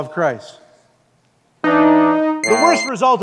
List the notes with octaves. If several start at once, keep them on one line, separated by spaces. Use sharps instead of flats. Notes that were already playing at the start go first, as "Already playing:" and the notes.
E3 D4 D#4
A2 C7